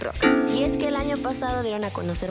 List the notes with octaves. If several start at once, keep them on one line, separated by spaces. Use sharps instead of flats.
B3 C#4 D4 E4 A4 C5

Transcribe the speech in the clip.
Rocks. Y es que el año pasado dieron a conocer